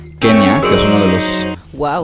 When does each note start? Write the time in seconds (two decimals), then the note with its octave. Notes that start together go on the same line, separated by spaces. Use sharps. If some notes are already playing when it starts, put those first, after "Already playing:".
0.23 A3 C4 C#4 A#4 C#5
0.63 F#3 D#4 F#4 G#4 A#4 C5 D5
1.09 F#3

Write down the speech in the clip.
Kenia, que es uno de los Wow.